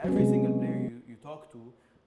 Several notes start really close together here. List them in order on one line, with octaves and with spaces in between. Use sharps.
F#3 C#4 B3 G#3 C3